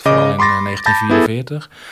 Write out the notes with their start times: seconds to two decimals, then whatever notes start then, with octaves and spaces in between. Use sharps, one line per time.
0.05 C#3 D#5 D6
0.39 B5 C6 D6 A6 A#6
0.86 A5 B5 G6 A6 A#6
1.10 B3 E4 G#4 A4